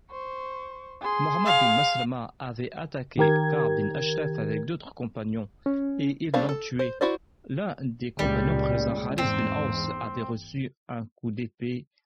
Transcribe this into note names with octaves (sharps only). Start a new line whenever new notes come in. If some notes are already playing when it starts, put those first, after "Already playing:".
C5 C#6
G#4 C6
F5
D#3 G4 A#4 G#6
C#4
G3 A3 C4 D4 F5
A4
C5
E4 F#4 C5 D5
C#2 A#2 G3
E2 G#2 C4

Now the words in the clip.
Mohammed bin Maslama avait attaqué Kaab bin Ashraf avec d'autres compagnons et ils l'ont tué L'un des compagnons présents, Haris bin Aus, avait reçu un coup d'épée